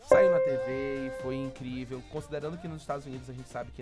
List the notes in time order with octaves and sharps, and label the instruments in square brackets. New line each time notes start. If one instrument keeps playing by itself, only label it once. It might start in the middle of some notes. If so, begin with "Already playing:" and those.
[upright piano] C5